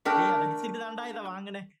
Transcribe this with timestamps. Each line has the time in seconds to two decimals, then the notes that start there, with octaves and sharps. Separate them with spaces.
0.05 A3 D4 A#4 G5